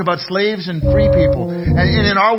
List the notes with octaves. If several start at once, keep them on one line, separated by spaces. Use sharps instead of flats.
F1 C2 D4 C#5
E3 F3
F#1 E2 D3 F3 A#3 B3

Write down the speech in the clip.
about slaves and free people. And, and in our